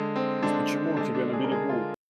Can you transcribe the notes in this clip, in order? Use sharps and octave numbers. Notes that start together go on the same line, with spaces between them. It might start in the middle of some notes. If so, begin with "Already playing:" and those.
Already playing: D3 G#3
C4
D3 G#3 D4
D3 G#3 D4
D4
G#4
A#4
D3 G#3 G#4
F4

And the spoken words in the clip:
То есть почему тебе на берегу